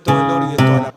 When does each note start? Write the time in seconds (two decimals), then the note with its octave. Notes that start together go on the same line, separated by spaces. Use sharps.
0.08 C#3
0.58 C3